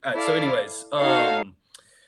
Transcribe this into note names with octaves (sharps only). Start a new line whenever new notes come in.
E4 A4 D5 F5
D#4 F#4 A4 C#5 F5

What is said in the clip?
Uh, so, anyways, um,